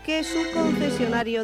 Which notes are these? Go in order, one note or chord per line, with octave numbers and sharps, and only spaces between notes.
E4 C5 F#5 A#6 C7
D#2 G3 B3 G#4 F#5